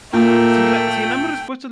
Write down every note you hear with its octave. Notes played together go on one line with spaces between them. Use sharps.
A#2 A3 A#3 G5